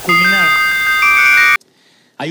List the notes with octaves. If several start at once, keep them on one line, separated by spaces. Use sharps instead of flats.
D#6 C7
G6
G6
D#6
G6
G6
D6 D7
F#6 C#7
D7
F#6 A#6